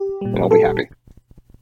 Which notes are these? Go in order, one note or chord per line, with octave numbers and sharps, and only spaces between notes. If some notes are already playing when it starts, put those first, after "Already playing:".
Already playing: G4
A#2 G3
A4